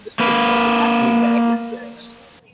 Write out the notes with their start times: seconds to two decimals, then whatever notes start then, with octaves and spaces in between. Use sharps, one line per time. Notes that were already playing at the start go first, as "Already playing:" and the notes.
0.20 A#3 B4